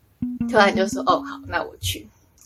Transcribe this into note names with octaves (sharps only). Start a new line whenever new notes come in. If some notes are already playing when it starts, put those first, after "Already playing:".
B3
A#3
A3
A3
C4
C#4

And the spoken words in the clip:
突然就说：“哦，好，那我去。”